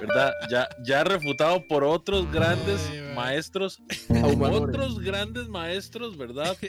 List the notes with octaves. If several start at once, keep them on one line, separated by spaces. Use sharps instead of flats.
D5 F#6 D7
D7
D2
G#2 C3 F#3 G3
F#2
E2 A#2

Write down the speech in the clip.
¿Verdad? Ya, ya refutado por otros grandes Ay, maestros, otros grandes maestros, ¿verdad?